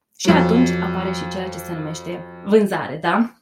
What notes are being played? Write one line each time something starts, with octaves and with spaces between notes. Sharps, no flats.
F2 F#3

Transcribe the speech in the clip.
Și atunci apare și ceea ce se numește vânzare, da?